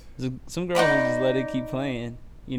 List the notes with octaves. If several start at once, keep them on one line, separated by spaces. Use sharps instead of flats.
D#4 F#4 D5 B5